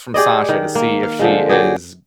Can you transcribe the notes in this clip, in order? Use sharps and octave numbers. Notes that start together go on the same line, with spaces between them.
G4 G#4 D5 D#5
D#3
A#3
F5
D3 F3 G#3
F#3 G4 G#4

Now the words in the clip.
from Sasha to see if she is